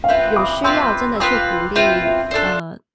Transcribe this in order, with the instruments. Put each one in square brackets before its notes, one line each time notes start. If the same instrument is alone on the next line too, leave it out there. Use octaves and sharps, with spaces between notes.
[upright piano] F5
[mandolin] C4 F4 B4 [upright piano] E5
[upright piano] B5 D6
[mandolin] C4 F4 B4 [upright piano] C6 E6
[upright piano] E6
[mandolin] C4 F4 B4 [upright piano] B5 D6
[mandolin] C4 F4 B4 [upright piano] E5
[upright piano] E5
[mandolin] D4 A4 C5 [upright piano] D5